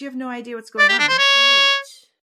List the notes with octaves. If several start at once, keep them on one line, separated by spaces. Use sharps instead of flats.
D5
G4
D4
C5
C#5